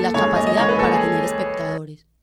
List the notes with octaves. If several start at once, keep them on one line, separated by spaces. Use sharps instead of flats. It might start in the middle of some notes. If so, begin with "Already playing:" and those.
Already playing: D#2 A4
C#3 E3 G#3 C#5
D#2 D#5
D#5
C#3 E3 G#3 C#5
B4
D#2 A4
G#4